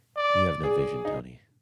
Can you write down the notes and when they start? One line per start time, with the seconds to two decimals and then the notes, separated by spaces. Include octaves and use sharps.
0.16 D5
0.64 G#4
1.05 D#4